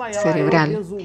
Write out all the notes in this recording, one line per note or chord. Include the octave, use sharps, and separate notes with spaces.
D#5
G4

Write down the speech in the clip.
cerebral.